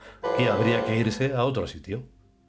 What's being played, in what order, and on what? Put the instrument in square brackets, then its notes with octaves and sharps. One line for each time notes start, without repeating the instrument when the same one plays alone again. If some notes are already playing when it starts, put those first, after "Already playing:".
[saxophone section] A2 F3 G3 G4 B4 C5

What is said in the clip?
que habría que irse a otro sitio.